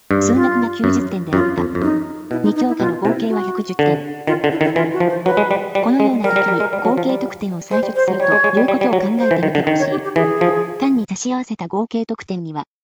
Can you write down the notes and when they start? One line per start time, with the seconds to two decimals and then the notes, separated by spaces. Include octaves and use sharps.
0.11 G2
0.35 F4
0.84 F#2
1.33 F#2 F4
1.58 F2
1.75 F2
1.82 F#2 D#4
2.31 B2 E4
2.44 D#4
2.56 D#4
2.68 E4
2.80 B2 F4
3.05 C3 E4
3.29 F#4
3.79 D3
4.27 D#3 F4
4.44 D3
4.51 E4
4.61 D#3
4.64 E4
4.76 E3 F4
4.93 F#4
5.00 F3
5.09 C5
5.26 F#3 B4
5.37 G#3
5.51 G3
5.75 G3
6.00 G#3
6.23 G3 A#4
6.36 G3
6.48 G3
6.60 G#3
6.73 G3
6.85 F#3
6.98 F3
7.09 G3
7.71 G#3 C5
7.83 G3
7.96 C5
8.08 F#3
8.20 G3 C#5
8.32 G#3
8.44 G#3
8.57 G3
8.68 G3
8.81 G3
8.93 F#3
9.18 C5
9.31 E3
9.43 D#3
9.55 D3
9.67 D#3
9.79 C#5
9.91 G4
10.04 G4
10.16 E3 G#4
10.41 F3